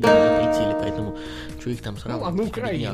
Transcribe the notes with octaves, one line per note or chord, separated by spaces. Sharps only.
A#3 D#4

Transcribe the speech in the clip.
давно запретили, поэтому что их там Ну, сравнивать? ладно, Украина.